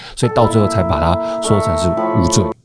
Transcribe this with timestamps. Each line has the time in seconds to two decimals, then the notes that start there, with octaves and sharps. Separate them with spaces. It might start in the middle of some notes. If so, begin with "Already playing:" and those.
0.23 A4
0.40 A#3 E4 E5
1.44 A3 A#4 E5
1.97 A2 F3 B5 C#6